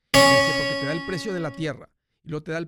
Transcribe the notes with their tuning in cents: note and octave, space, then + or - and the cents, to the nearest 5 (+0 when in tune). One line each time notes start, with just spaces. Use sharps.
C#4 +0 C#5 +0